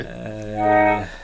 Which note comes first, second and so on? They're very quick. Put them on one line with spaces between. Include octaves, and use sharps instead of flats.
F#5 D#4 A4 G#4